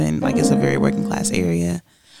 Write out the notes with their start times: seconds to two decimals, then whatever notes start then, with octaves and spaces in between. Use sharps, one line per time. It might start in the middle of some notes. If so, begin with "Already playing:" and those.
0.22 C4
0.32 A#3
0.41 G#3 C4